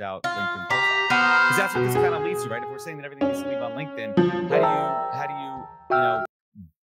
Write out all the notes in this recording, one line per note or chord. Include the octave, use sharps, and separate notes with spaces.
F4
G4 A#5 B6
B3 C5 F6
B2
G#4
C#4
F3
G#4 A#4 C5 D5 E5
G5 A5 A#5 E6
F#4 E5 G5 E6 F6